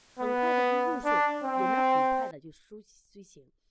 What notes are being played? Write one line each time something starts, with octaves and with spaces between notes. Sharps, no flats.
B3
D4
C4